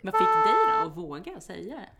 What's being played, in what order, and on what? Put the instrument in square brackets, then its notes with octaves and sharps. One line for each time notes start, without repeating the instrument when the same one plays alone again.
[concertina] A4